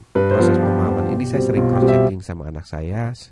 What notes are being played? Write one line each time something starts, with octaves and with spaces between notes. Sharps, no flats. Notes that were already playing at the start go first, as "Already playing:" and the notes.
G2 B4
C5
F3 B3 F4
B4
F4
G2 G4
F3 B3 F4
B1
B2 G3 C4
B1 F4
G4
B2 G3 C4
E5